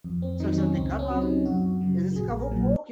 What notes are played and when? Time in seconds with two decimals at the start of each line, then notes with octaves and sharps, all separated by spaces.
0.04 F2
0.22 C4
0.40 D#3 F#3 D#4
0.58 C#4
0.75 C#2 C4
0.99 C#4
1.10 C3 F#3
1.22 D#4
1.46 F#2 F#4
1.81 C#3 F#3
2.16 A#1 G#4
2.40 A#4
2.51 A#2 F#3